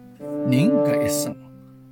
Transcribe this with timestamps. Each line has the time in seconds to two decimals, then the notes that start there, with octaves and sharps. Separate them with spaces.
0.21 D3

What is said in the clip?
人搿一生